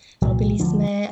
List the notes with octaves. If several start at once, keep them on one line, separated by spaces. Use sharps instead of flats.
C2 A#2 E3 F#3
D2 D3 F3 D4